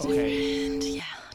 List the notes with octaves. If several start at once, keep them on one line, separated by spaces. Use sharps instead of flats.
C#4 A4